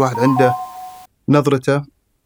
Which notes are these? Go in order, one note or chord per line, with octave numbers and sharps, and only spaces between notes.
A#5
C6
F#5